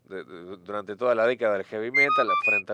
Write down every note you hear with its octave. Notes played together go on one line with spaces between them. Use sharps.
C7
D#6
D6
D#7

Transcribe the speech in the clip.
de- de- durante toda la década del heavy metal frente